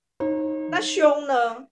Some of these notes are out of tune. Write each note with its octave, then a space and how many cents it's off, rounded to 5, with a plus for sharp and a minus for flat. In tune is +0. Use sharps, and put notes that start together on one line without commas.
D#4 +0 C#5 -45